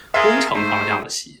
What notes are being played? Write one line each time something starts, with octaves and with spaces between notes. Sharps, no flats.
G#3 G#4 A#4 E5 F5 C6 A6
G#2 A3 C5